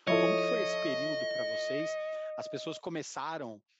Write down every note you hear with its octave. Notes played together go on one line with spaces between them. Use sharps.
F3 E4 A4 C#5 D#5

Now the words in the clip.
Como que foi esse período para vocês? As pessoas começaram